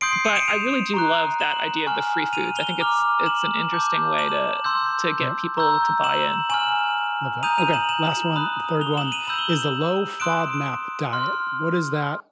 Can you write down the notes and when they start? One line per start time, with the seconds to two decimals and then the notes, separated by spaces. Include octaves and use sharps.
0.01 C6 D#6 G6 C7 D7
0.13 C7 D7
0.25 C#7 D#7
0.36 D7 E7
0.48 D#7 F7
0.94 A#5 C#6 F#6
1.40 E7 F#7
1.86 G#5 C#6 F6
2.33 D#7 F7
2.56 F7 G7
2.79 A#5 D6 F6
3.26 E7 F#7
3.73 A5 D6 G6
4.18 E7 F#7
4.64 C6 E6 G6
5.57 A#5 C#6 E6 G6
6.03 E7 F#7
6.50 G#5 C#6 F6 E7 F#7
7.43 A#5 D#6 G6 D#7 F7
7.58 D#7 F7
7.73 E7 F#7
7.89 E7 F#7
8.36 B5 D#6 F#6
8.81 F7 G7
8.97 E7 F#7
9.12 D#7 F7
9.27 B5 E6 G6 F#7
9.38 G7
9.50 E7 F#7
10.20 C6 D#6 F#6 D7 E7
11.13 C6 F6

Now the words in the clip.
but I really do love that idea of the free foods. I think it's it's an interesting way to to get yep. people to buy in. Love that. Okay, last one, third one is the low FODMAP diet. What is that?